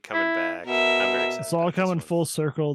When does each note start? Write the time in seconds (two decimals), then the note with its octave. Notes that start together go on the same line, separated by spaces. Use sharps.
0.14 E4
0.67 B2 A#4 E5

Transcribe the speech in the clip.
Coming back. I'm very excited. It's all coming full circle.